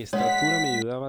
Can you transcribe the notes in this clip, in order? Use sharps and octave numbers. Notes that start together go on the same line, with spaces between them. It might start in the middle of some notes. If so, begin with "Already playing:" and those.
G#3 C#5 F#5 B6